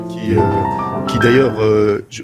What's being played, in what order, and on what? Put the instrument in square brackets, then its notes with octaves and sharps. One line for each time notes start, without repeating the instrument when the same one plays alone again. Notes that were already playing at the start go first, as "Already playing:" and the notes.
Already playing: [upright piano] A2 F3
E2 C3 G3 A5
A5
A#5
D6
D2 C3 G3
E6
G6
G6
A2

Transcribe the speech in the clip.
qui, euh, qui d'ailleurs, euh,